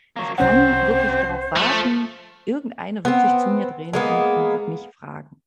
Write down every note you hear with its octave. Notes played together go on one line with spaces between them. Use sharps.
F#3 A#3
C2 F#3 C4 C#4 C5 F#5
F3 A3
B3 C4
G#3 A#3 B3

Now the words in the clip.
ich kann wirklich darauf warten, irgendeine wird sich zu mir drehen und, und wird mich fragen.